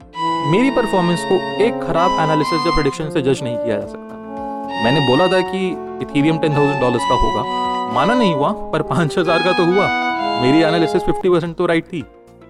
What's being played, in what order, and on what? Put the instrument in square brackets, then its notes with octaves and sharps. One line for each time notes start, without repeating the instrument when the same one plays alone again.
[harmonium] E3 [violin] B5
[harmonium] A3 [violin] A#5
[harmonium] C#3
C4
[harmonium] G#3 [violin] B5
[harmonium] B3 [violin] C6
[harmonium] F3
D4
A3
C#4
[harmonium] F#3 [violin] A#5
[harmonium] F#4
A3
C#4
[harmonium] F#3 [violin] A5
[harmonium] F#3 [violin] B5
[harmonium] B3 [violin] B5
[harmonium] D4 [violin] B5
[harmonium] G#3
G4
[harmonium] B3 [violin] G#5
[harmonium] E4 [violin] F#5
[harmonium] G#3 [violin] F5
[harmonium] G#4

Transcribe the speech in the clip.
मेरी परफॉर्मेंस को एक खराब एनालिसिस या प्रोडिक्शन से जज नहीं किया जा सकता। मैंने बोला था कि इथीरियम टेन थाउज़ेंड डॉलर का होगा। माना नहीं हुआ, पर पाँच हज़ार का तो हुआ। मेरी एनालिसिस 50 परसेंट तो राइट थी।